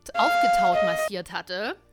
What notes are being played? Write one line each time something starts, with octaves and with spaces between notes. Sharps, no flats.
F5
D#5